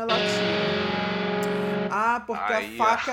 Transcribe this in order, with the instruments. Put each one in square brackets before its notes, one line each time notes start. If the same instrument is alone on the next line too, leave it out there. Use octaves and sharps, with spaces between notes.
[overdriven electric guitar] F#3 G#3